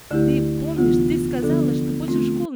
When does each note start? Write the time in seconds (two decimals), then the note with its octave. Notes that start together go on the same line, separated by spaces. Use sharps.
0.11 D2 D3 A3 E4 G4
0.76 D2 C3 E3 B3 F4
1.43 D3 F3 B3 D4 A4
2.08 D3 F3 A3 C4 F4